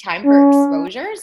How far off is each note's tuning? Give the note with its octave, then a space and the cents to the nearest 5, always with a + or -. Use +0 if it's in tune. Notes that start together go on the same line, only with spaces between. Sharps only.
C#4 +25